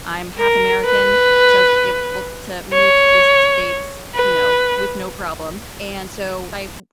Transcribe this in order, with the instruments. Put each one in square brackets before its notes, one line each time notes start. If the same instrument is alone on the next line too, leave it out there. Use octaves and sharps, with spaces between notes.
[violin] A#4
B4
C#5
B4